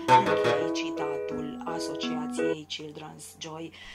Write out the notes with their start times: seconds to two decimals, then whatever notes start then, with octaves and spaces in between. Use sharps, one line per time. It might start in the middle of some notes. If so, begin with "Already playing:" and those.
Already playing: E4
0.08 B2
0.26 G#2 G#4 B4 D#5
0.44 A#2
0.61 E4
0.96 G#4 B4 D#5
1.31 B3
1.67 E4 G#4 B4 D#5
2.03 B3
2.38 E4 G#4 B4